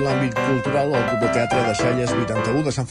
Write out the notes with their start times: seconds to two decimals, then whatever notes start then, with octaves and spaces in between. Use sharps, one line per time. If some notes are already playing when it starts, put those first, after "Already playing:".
Already playing: C5
0.08 B2 G3
0.36 B2 G3 C5
0.65 A2 G3
0.94 B2 G3 C5
1.08 E5
1.21 C3 G3 E5
1.35 F5
1.51 A2 E3 G3 G5
1.64 F5
1.79 A2 E3 G3 E5
2.07 C3 E3 G3 D5
2.35 A2 F3 C5